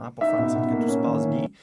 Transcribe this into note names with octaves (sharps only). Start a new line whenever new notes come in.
D#4 E5
B2
B2
A#3
C#4
D#3
D#3